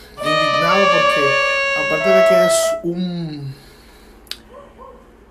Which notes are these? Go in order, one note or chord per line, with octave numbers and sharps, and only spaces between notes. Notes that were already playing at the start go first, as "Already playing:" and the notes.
D5 D#5
C#5
E5